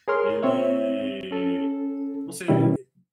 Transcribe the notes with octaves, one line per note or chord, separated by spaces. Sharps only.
G#4 A#4 C#5 C6 F6
C4 C#5 E5
C#4 A4
B2 D#3 G3 C#4 E4